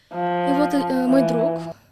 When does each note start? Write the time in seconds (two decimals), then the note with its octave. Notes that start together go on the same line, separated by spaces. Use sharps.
0.14 F3
1.09 E3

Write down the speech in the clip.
И вот э, мой друг,